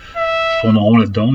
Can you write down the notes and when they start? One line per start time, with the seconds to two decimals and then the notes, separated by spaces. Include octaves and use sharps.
0.17 E5